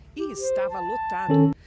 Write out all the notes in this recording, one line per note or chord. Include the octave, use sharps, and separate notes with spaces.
G4
C5
A5
D#3 C#4 A4